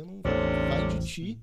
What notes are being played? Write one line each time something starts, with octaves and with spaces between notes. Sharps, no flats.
A1 E2 C3 C#4 D4 A4 C5 C#5